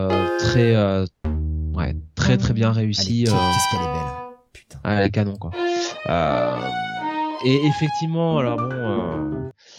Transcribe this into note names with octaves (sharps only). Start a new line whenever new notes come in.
F4 G#4 C5 D#5
D#2
G3
G5 B5
B3
F4
D#5
D4
F#5
D#4
C6
G#5
A#1
D4
D6
F#6
F4
B1
D#4
C3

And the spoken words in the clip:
très, ouais, très très bien réussie. Qu'est-ce qu'elle est belle, putain. Ouais, canon quoi. Euh, et effectivement, alors bon, euh,